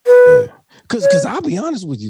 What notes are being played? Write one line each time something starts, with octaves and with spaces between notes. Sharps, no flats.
B4
C#5